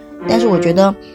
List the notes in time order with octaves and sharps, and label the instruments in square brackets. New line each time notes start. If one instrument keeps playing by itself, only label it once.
[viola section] F3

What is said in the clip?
但是我觉得，